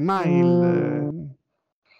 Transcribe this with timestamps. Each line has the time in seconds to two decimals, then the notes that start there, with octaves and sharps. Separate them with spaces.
0.18 F3
0.72 D3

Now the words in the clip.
mai il...